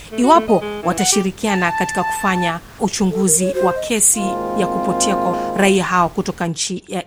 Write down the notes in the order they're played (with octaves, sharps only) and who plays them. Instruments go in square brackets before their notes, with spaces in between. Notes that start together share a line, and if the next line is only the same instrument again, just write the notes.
[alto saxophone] A3
F#4
A3
D#5
G#3
E3
F#5
G4
[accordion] A5
[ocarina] A4
A#4
C#5
[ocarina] F#4 [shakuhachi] C5
[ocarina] D#5
[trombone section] G#1 G#3 A#3 C4 F4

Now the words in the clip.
iwapo watashirikiana katika kufanya uchunguzi wa kesi ya kupotea kwa raia hao kutoka nchi ya